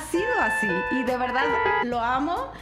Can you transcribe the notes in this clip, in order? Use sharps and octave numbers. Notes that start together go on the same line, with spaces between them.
C5 A5
B4
B5
A#4
A4
G#4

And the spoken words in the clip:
sido así. Y de verdad lo amo.